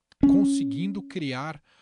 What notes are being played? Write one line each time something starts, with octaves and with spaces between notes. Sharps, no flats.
C#4